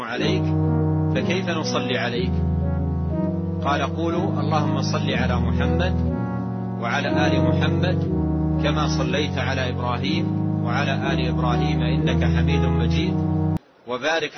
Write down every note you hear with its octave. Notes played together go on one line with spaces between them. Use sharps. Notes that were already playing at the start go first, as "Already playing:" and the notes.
F#2 D#3 F#3 G#3
A#3
A#2 F#3 G#3
B3
E2 C#3 F#3
C#4
F#2 E3 D#4
D#4
G#2 D#3 F#3 E4
D#4
E2 B2 F#3 A#3
B3
A#2 F#3 C#4
F#2 C#3 E3 D#4
D#2 D#3 F#3
C#4
F#2 C#3 F#3
G#2 D#3 F#3
D#2 D#3 F#3 E4
F#4
E2 C#3 E3 A#3
G#4
F#2 D#3 F#3